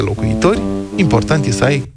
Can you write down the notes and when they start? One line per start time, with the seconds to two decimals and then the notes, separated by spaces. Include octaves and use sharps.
0.17 A2
0.55 G2
0.92 G#2
1.28 G2